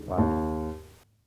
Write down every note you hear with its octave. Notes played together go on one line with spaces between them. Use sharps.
D#2